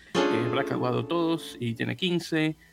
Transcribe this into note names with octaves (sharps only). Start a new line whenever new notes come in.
A3 C#4 D4 F4 G#4 A4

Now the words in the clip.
Eh, Braca ha jugado todos y tiene 15.